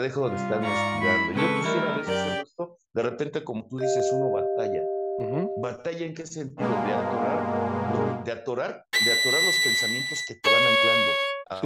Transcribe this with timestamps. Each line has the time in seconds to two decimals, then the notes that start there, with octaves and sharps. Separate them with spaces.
0.23 C3 G3 F4
0.63 G#2 D5 F5 A#5 C#6
1.02 G#3 E4 B5
1.35 C#3 G#3 C4 A4 B4 C#6
1.64 D#3 E3 G3 A3 E4 A#4
2.07 F#2 G4 D5 G5
3.78 G4 D#5 F5
6.57 G2 B2 G#3 A#3
8.93 B6
10.44 C#5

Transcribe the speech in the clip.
dejo de estarme hostigando. Yo quisiera a veces hacer esto, de repente, como tú dices, uno batalla ¿Batalla en qué sentido? De atorar, lo, de atorar, de atorar los pensamientos que te van anclando. a